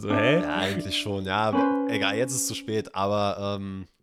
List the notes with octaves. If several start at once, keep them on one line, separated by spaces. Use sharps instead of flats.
D4 E5
C#4 B4 C5